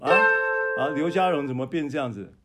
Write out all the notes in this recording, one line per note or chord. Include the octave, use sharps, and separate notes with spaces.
A4 C5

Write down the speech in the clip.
啊啊，刘家荣怎么变这样子？